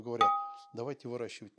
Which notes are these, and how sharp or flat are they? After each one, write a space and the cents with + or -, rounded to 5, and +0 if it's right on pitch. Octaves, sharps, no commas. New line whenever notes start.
G5 +45 D#6 +10